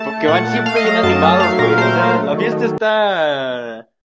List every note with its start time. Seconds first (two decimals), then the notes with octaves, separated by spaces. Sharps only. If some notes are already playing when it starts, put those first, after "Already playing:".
Already playing: A3 A5
0.10 A3
0.28 A#2 F#5
0.47 A3
0.66 A3 F5
0.76 D#5
0.85 F#3 F5
1.03 F#2 A5
1.22 F#3
1.40 A3 F5
1.59 A#2 A#4
1.78 A3 C5
1.96 F#3
2.15 A3
2.33 D#3
2.52 D#3